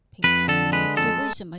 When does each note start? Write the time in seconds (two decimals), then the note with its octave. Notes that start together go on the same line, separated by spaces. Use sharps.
0.24 F2 B4
0.48 D3 A4
0.72 G#3 B4
0.97 F2 A4